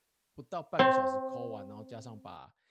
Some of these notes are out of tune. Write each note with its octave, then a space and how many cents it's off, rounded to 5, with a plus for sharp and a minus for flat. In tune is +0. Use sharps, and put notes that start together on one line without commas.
C4 +0 C5 +35